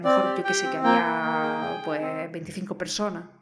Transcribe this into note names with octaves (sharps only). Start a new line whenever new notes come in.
C4 D5
G4
G4 G5
C4
A#3 G5
A#3
A#3
G#4
G#4
G#4
C4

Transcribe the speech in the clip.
mejor yo que sé que había pues 25 personas